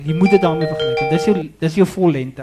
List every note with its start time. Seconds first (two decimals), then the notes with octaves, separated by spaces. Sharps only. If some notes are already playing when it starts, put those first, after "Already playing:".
0.08 A#4
0.26 G5
0.43 A#4
0.61 D#5
0.80 A#4
0.97 G5
1.15 A#4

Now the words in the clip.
Jy moet dit daarmee vergelyk want dis jou dis jou vol lengte.